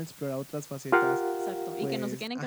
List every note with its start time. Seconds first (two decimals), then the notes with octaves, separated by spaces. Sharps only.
0.92 F4 G4 A#4 F5 F#5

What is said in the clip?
explorar otras facetas. Exacto, y que no se pues, queden ajá.